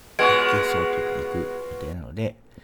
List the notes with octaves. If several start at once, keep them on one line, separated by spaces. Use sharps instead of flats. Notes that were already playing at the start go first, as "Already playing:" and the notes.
G#3 B3 F4 F#4 B4 C#5 G#6 D7